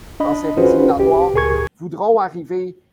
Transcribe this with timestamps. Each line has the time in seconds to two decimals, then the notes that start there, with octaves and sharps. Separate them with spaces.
0.20 D4 D#5 B5
0.57 C#4 F4 F#4 G#4 B4 C5
0.96 C2 G4
1.34 C#2 A2 G#4 A#4 C#6 G#6